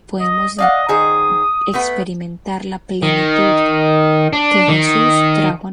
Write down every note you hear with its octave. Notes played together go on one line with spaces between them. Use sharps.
D#5
D5 D#5 F5 F#5
D#3 G#4 C5 D#6
A3 B3 B4
D#3
D4
D#3